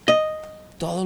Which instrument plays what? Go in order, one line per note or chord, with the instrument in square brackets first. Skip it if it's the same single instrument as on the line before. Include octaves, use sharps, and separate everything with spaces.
[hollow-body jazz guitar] D#5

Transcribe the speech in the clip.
Todos